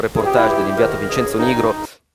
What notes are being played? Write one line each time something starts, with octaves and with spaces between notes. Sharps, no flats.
C#2 C#3 E3 G#4
G4
E4
G2 E3 G4
G#2 D#3 A#4
C#2 B2 G#4
G2 D#3 D#4